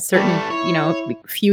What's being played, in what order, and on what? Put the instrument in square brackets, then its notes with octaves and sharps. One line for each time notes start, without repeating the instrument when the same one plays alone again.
[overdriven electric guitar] E3 A3 [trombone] G3
[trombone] E4 [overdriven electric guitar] C#5